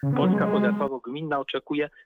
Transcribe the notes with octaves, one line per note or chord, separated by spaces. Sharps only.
C#3
B3
F#3
G#3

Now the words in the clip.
Polska powiatowo-gminna oczekuje